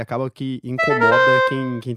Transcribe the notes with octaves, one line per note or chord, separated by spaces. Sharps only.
E5
A4
A#4
C5